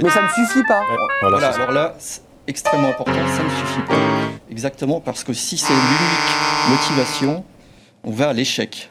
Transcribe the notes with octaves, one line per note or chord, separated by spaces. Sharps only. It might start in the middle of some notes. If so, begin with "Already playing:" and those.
D#4
F5
G4
A5
C5
D6
C#5
D#6
E4
D#4
B3
D5 D#5 A5 D#6
F#2 C#3 C4
A2 D#3 C#4 G4 A#5
D3 D#3